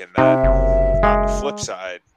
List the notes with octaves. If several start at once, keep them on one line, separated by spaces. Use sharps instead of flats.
C3 D#4 E5
F#1
G#3